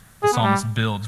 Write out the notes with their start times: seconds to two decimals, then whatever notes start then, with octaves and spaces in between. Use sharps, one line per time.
0.23 G#4
0.33 B3
0.43 G3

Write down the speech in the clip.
the psalmist builds.